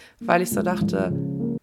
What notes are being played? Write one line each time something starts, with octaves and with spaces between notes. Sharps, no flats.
A#3
C#2
F3
C#3
A#3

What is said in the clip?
weil ich so dachte,